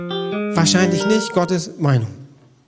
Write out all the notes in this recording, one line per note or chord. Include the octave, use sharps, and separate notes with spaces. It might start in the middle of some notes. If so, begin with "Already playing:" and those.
Already playing: F3
G4
G#3
G2
G3
A#4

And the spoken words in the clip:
wahrscheinlich nicht Gottes Meinung.